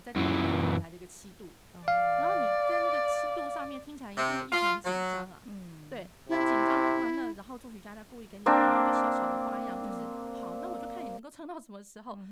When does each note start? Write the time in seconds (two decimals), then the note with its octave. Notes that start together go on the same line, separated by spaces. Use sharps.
0.16 F#2 E3
1.88 D5 F5
4.17 C3
4.52 F4
4.85 F#3
6.29 C3 E4
8.46 A#3 C4 D4